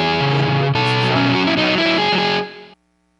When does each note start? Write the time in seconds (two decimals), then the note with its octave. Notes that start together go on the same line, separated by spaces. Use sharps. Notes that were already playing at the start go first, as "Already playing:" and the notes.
Already playing: E3 G#4
0.20 C#3
0.48 C#3
0.75 B2 A4
1.03 F#3
1.16 C#4
1.29 F#3
1.35 F#4
1.47 E4
1.57 F#3 D#4
1.78 E4
1.85 F#3
1.98 G#4
2.12 F#3
2.18 G#4